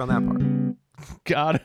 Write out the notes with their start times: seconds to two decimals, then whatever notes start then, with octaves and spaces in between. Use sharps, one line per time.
0.08 C#3 G3 B3
0.40 C#3 G3 B3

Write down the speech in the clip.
on that part. Got